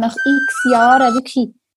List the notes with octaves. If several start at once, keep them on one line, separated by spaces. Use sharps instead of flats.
G6
E6
F#6
E6
F#6
F#6
E6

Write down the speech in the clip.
Nach x Jahren wirklich